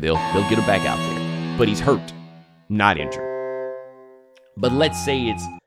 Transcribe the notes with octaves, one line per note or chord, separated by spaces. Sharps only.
E2 C#5 A5 C#6
C3
F2 G#5